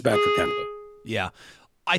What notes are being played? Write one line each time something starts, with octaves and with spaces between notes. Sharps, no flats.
G#4